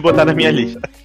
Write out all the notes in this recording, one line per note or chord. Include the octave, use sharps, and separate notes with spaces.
F2 C3 D#3 F#3 C#5
A#2 F#3 A#3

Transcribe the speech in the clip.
botar na minha lista.